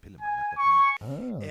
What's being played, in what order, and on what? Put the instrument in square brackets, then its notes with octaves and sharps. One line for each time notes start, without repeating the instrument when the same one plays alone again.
[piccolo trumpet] G#5
C#6